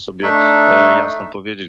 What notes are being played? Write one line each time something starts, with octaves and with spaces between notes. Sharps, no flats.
A3 D4 D#4 E5